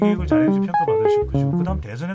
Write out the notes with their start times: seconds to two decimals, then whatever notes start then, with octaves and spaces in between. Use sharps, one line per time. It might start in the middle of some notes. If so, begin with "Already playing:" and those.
0.02 G#3
0.18 D2
0.32 D#4
0.48 G3
0.74 G#5
0.88 A4
1.05 G#4
1.22 C2
1.34 C#3
1.53 F3
1.68 D2